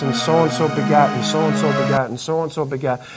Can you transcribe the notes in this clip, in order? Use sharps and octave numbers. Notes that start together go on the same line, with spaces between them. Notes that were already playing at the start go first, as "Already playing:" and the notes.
Already playing: B2 A#3 D#5 F#5
D#3 G#3
C#3 G#3 C#5 E5